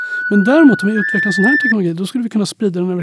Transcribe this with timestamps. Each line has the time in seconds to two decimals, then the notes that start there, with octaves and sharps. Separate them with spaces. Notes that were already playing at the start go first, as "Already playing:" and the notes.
Already playing: F#6
0.95 G#6
1.02 A6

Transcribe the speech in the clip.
Men däremot om vi utvecklar sån här teknologi då skulle vi kunna sprida den över